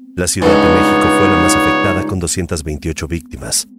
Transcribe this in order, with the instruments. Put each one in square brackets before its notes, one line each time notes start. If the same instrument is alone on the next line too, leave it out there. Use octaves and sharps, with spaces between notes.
[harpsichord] C#2 G2 [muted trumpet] B3 [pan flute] D#4 [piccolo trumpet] C#5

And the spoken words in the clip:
La Ciudad de México fue la más afectada con 228 víctimas.